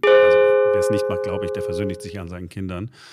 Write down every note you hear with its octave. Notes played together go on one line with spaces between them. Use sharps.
G#4 C5